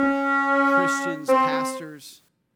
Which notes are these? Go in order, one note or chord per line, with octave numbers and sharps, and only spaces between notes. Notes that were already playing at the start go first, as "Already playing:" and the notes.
Already playing: C#4
C4
C4